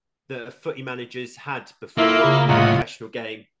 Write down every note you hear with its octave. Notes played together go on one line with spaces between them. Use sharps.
A#3 E4 F4 E5 F5
C#3 G#4 B5
C2 A2 F4 C#5 D#5 F5 F#5 A#5